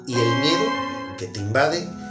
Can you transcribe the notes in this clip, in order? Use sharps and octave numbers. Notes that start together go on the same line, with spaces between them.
C#4 C5 C6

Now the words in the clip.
y el miedo que te invade